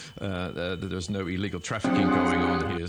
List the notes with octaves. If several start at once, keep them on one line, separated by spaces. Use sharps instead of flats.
F#3 C4 D4 F4 G4 G#4 F#5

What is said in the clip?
uh, that there's no illegal trafficking going on here.